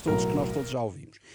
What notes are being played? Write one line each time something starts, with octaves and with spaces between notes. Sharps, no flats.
B1 A2 F#3 A#4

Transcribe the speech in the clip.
todos que nós todos já ouvimos.